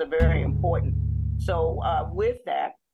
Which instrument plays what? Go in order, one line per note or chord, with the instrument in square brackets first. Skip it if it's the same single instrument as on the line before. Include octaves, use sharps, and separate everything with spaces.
[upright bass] D2 G#2